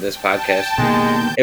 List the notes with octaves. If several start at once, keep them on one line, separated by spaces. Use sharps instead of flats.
G5 A5
B2 D#3 G#3 A#3 G6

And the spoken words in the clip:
this podcast. It